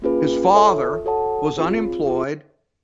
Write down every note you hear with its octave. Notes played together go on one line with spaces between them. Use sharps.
A#3 C#4 F4 G#4 B4
F4 A4 C#5 E5
F#4 A4 C#5 F#5 A5
C4 F4 G#4 C#5
C4 F4 G#4